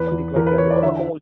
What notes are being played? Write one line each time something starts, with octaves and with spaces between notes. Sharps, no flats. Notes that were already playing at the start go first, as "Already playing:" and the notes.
Already playing: E2 B4
E2
E2 A#4
B4
E3 C#5
D5
D3 E5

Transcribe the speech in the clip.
פתח תקווה הצליח, בכל מקום הוא